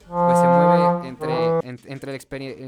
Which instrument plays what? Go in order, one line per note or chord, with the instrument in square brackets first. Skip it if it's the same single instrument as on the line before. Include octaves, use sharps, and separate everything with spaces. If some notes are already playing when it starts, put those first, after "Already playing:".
[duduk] F3
D#3
E3